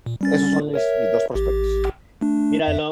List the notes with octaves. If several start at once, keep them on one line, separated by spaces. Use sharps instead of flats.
A#2
G3 C#4 A6
A#4 C#5 E5
A1 G4
A3 D4
F2 E5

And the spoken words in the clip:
Esos son mis, dos prospectos. Mira,